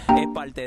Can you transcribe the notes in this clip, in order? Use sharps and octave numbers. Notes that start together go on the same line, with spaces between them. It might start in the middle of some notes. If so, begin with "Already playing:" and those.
A#3 D4 G4 G5 A#5